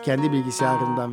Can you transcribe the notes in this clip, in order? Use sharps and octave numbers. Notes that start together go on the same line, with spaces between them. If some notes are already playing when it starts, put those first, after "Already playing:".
Already playing: A#3
F#3
D#3